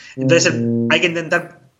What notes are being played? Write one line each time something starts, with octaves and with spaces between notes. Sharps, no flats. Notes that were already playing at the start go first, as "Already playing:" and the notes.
C3
A#2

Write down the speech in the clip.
Entonces hay que intentar